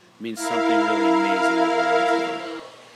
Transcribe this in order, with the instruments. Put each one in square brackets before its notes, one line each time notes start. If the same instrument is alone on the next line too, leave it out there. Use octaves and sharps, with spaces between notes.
[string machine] E4 A#4 F5